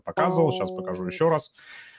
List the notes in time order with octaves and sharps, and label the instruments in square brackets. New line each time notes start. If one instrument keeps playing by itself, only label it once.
[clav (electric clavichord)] F#3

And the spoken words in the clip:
показывал, сейчас покажу еще раз.